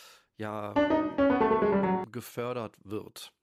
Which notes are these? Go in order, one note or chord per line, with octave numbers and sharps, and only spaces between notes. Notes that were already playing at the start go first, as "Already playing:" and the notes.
D4
D#4
C#4
B3
A3
A3
G#3
G3
F#3